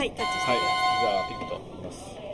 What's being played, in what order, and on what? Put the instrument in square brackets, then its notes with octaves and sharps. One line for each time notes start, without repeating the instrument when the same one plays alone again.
[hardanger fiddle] F#5 C6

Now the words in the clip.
はいタッチしてください。はい、じゃあピッといきます。